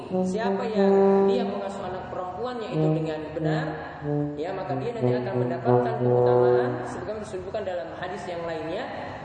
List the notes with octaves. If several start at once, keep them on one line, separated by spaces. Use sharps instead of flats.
F#3
G3
G3
D#3
D#3
D3
C3
B2
B2
B2
B2